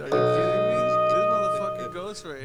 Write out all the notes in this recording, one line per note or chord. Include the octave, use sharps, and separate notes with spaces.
B1 D#5